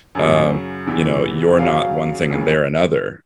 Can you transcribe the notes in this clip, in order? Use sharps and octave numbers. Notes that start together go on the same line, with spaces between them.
F#2 C#3 F#3
E2 C3 E3
F#2 C#3 F#3 F5
D#2 C#3 E3